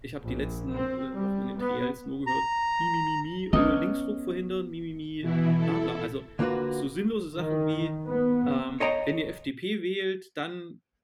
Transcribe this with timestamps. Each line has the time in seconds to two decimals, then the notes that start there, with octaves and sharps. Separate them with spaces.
0.24 A#1
0.74 C4
1.14 G3
1.59 B3
2.27 A#5
3.53 B3 C#4 D#5
5.21 B2 E3 E4
5.56 E4 A4
6.39 D3 A#3 F4 F#4 B4
7.34 D#3
8.08 B3
8.80 C#5 D#5 G5 A#5